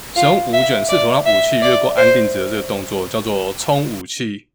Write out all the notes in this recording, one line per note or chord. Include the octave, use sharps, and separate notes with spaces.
F4
E5
D5
E5
D5
C5